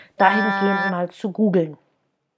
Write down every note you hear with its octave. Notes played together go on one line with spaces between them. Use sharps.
G3 A6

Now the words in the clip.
dahingehend mal zu googeln.